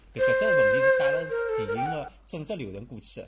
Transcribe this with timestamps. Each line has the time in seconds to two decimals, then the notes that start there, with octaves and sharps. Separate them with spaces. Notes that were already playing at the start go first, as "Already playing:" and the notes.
0.19 C5
1.30 A#4
1.49 A4
1.68 A#4
1.77 G5
1.86 F#5